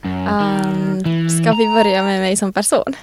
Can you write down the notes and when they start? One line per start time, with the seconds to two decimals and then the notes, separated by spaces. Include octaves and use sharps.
0.05 F#2
0.41 D#3
1.06 E3
1.53 A#5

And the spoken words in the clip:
Um, ska vi börja med mig som person?